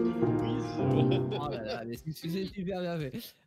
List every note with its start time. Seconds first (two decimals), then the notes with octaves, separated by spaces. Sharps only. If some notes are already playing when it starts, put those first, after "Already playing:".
Already playing: F3 A#3
0.22 A#2 D#3
0.79 G2 C3
0.94 A#2